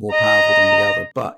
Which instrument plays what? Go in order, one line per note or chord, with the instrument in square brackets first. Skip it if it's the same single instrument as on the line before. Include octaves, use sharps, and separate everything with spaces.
[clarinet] D#5 [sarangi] A#5